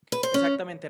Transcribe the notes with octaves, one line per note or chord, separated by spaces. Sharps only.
B4
C5
C#4